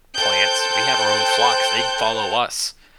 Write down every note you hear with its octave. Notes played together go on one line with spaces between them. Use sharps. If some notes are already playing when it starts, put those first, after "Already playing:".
A4 C5 G5 A5 F#6 G6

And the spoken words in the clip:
plants. We have our own flocks. They follow us."